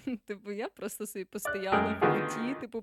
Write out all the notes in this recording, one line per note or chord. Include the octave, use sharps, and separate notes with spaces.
D5 F#6
F#2 G#3 A3 A#4 G5 D#6
D3 D#3 B3 F4 F#4 G#4